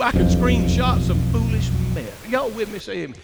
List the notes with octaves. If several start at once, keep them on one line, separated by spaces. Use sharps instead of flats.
E1 B1 F2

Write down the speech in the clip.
I could screenshot some foolish mess. Y'all with me? Say